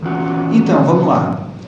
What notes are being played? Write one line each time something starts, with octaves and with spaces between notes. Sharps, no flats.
D#3 E3 B3 C#4 F4 F#4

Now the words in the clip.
Então, vamos lá.